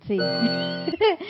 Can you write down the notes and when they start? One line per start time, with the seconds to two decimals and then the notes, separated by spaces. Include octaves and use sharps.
0.18 C3 F3 A#4 D5 F#6